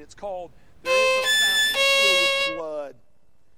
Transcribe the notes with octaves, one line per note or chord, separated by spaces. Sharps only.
C5
A6
C#5